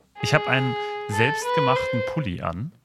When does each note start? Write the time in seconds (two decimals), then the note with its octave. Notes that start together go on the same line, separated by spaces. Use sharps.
0.18 G#4
1.12 A4
1.44 B4
1.75 C5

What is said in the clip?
Ich habe einen selbstgemachten Pulli an.